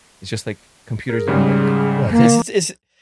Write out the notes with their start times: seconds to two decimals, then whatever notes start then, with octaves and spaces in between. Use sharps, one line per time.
1.09 G#4 A#4
1.27 G#2 C#3 G3
2.10 A#3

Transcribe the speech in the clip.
It's just like computers doing work. Yeah, it's, it's, it's